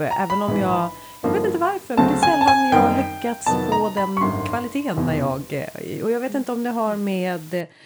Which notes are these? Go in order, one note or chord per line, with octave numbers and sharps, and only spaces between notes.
A#5
B5
A#1 G#2 E3
G2 D3 F3 A#3 D#4
D2 C#3 F#3 A3 C4 A5
G#5
A5
G#5
F#2 D#3 G3 C4 D#4 G5
F2 C3 D#3 F#3 B3 A5
A#5
B5
C#6
G#1 F#2 D3 C6
F1 E2 B2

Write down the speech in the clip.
Även om jag, jag vet inte varför, men det är sällan jag lyckats få den kvaliteten när jag... Och jag vet inte om det har med